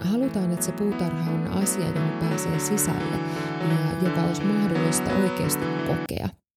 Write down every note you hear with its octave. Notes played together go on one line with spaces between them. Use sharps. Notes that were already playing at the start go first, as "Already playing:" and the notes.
Already playing: E3
E3 A3
F#3 B3
B3 E4
A3 D4
F#3 B3
E3 A3
A3
D3 F#3
D3 F#3
D3
E3
D3
F#3
E3
D3
E3
F#3 B3
F#3 B3
F#3 B3
D3 F#3
E3
E3